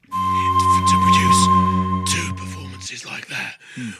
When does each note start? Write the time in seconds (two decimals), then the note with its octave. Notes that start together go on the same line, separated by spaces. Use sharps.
0.12 F#2 F#3 C6